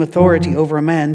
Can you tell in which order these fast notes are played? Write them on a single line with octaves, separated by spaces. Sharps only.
E3 F#2 F3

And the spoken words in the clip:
authority over a man.